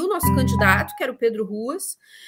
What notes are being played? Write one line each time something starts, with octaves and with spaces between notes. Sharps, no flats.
F2 C3 G3 B5
G#5